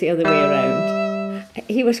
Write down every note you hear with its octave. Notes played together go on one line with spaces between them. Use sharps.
G3 E5 E6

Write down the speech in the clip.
the other way around. He was